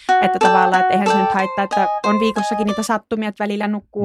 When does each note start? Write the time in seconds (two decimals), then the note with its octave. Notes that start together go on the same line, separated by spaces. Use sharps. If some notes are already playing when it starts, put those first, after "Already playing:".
0.09 F#4
0.41 A4 D5 G5
0.73 F#4
1.06 A4 D5 G5
1.39 C5
1.71 D#5 G#5
2.04 C5
2.36 D#5 G#5
2.69 D5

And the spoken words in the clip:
että tavallaan, että eihän se nyt haittaa, että on viikossakin niitä sattumia, että välillä nukkuu